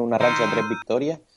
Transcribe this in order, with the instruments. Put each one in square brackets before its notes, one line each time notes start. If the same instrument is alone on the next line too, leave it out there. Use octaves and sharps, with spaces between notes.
[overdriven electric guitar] D#3 [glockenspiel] A#5 E6 F6 [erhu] C6 [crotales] G6 D#7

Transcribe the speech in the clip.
una racha de tres victorias